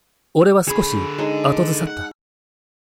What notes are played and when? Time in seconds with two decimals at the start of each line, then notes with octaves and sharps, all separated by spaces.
0.67 D3 G#4 B5
1.18 G#3 D#4
1.87 F#5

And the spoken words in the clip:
俺は少し後ずさった。